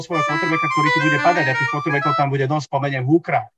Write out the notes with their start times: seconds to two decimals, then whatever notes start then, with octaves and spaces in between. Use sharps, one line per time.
0.13 D5
0.28 E4
0.52 D6
0.70 C6
0.85 B4
1.00 C5
1.18 D4
1.35 D#4
1.54 A#4
1.68 D6
1.90 G#5
2.02 E5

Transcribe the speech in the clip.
svojho quarterbacka, ktorý ti bude padať a tých quarterbackov tam bude dosť, spomeniem Hookera.